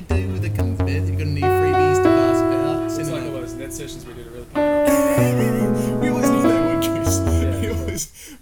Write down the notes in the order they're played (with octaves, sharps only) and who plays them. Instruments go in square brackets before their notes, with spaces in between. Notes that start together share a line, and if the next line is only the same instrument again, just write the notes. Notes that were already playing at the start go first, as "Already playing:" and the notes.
[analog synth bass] E2
F#2
G#2
F#2
F#2
[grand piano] F#4
F#4
[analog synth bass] A2 [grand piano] E4
[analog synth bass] D3
[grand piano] D4
C#4
[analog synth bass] B2 [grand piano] B3
[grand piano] A3
G#3
B3
C#4
[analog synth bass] A2 [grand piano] E4
[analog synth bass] G#2
F#2
E2
F#2
E2